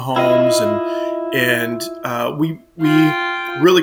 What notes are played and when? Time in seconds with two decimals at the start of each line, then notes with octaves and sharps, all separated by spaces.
0.16 E4 F4 D#5
2.81 F4 G5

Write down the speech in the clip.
homes, and and uh, we we really